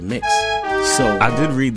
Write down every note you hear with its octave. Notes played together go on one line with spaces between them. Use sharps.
A4 E5 G#5
D#4 G4
E2 A#2 D#3 F#4 D#5